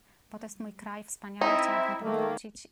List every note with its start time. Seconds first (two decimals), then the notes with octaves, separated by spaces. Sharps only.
1.41 C4 D#4 E4 E5
2.02 D#3 A3 A#3